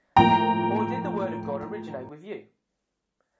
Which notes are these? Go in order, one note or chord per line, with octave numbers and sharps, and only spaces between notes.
A2 F3 A#3 G5 A#5